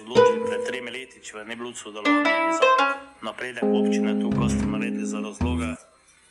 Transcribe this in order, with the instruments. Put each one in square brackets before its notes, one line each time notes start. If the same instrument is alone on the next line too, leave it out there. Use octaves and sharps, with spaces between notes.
[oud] A#4 B4
[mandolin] D4
E4
C5
C#4
[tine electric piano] G#3 C4 G#4
[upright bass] C#2 G2
C#4 D4
E2